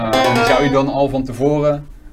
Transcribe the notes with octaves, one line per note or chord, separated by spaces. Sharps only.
C4
B2
A#3
B3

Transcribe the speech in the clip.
Uh, en die zou je dan al van tevoren